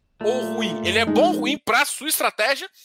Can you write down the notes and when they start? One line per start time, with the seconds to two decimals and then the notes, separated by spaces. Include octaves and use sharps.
0.21 A#2 A3
0.83 F#2
1.07 A#1 G#3 D#4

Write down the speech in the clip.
ou ruim. Ele é bom ou ruim para a sua estratégia